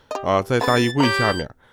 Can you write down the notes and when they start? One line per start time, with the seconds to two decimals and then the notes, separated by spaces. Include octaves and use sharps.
0.11 G4 D#5
0.61 C#3 B3 B4 A6
1.00 G4 C#5 A#5 G6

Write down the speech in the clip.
啊，在大衣柜下面